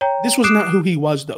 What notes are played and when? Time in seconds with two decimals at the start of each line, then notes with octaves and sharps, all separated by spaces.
0.01 C#5 G5 A#5
0.44 D6 D#6 F#6 C7 D7 E7